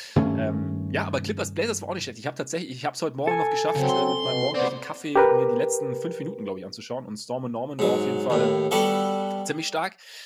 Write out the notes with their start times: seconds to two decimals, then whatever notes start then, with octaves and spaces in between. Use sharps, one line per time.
0.16 G2 D#3 A3 C#4
3.27 A4 G#5
3.76 C#3 F#3 C4
3.89 C6
4.19 B2
4.54 B1 B3 C4 C5 D5
5.16 G4 A#4 B4
7.79 G#2 F#3
8.30 D#2 A2
8.71 G3 B3 F#4 A4 D5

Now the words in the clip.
Ähm, ja, aber Clippers Blazers war auch nicht schlecht. Ich habe tatsächlich, ich habe es heute Morgen noch geschafft, äh, mit meinem morgendlichen Kaffee mir die letzten fünf Minuten, glaube ich, anzuschauen. Und Storm und Norman war auf jeden Fall ziemlich stark.